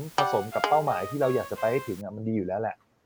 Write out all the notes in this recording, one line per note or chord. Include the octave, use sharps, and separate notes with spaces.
G3 F#5
F5
G#3
D#5
C#5
C5